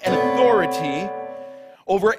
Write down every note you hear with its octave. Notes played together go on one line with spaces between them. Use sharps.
C3 A3 B3 C4 C#5 D5